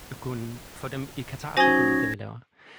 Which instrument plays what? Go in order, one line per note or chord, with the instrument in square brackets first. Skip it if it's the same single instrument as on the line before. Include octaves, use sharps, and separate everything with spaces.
[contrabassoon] F#3 [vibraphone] C#4 D#4 [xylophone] C5 G#5 D#6 [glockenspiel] G#6 A#6